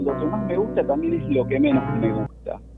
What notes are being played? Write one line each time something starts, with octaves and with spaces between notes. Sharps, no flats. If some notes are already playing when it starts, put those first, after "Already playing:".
Already playing: F#3 B3 D4
C3
F#3 B3 D4
A#2 G3 C4
A#2 C#3 G3 C4
D3
C#3